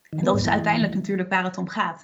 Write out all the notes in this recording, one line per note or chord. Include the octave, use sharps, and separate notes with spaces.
D#3
B3
G#2
E3